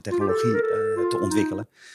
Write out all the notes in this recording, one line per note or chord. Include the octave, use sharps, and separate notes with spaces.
F4
G4
A4
A#4
A4
F4
D#4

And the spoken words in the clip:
technologie uh, te ontwikkelen